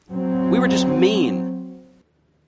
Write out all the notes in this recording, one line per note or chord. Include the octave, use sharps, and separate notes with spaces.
F#3 C4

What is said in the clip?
We were just mean.